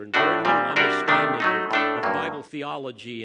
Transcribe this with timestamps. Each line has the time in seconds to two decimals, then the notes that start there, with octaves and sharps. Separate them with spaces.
0.14 A2 A3 D4 F#4
0.45 A#2 G3 C4
0.76 C3 G3 D4 F#4 A#4
1.08 C3 D#3 A3 D4
1.40 F#3 A3 D#4
1.71 A2 A3 D4 A4
2.03 G2 F#3 A#3